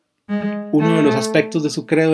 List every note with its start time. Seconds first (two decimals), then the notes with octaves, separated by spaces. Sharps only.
0.29 G#3
0.80 A3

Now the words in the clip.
uno de los aspectos de su credo